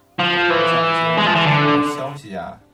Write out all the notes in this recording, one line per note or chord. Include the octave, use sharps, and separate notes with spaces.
F3
E3
G#3
F3
E3
D3